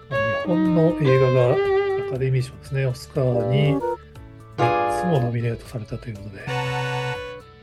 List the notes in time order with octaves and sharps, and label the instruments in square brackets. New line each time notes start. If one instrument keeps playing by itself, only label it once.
[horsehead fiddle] C#5
D#4
C5
G4
[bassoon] G2 [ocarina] G4
[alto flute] G#3
C#4
[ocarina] F4 [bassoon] A#4 [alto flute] B4
[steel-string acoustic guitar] G2 F4 G#4 D5 G#5
[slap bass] C3 [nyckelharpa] B4 C#5 [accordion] F#5 A5 A#5